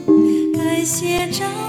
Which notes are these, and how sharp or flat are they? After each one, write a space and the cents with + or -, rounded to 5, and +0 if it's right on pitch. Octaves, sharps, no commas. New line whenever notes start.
D#4 +20 G4 +0